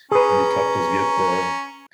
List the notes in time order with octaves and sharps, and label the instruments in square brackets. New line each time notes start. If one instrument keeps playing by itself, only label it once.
[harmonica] C#4 A#5 [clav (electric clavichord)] G#4 B4